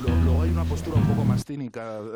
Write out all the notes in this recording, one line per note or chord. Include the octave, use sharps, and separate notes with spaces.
E2
A#2 D#3 G3